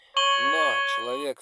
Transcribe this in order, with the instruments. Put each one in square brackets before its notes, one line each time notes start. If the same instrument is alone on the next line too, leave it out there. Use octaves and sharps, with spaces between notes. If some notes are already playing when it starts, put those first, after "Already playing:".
[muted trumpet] C#5 [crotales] C#6 F#7 G7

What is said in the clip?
Но человек